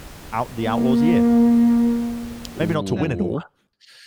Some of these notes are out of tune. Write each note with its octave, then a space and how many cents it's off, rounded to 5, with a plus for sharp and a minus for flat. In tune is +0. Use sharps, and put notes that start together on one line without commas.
A#3 +15